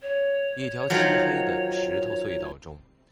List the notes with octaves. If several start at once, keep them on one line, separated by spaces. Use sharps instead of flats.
C#5
D#3 F3 F#3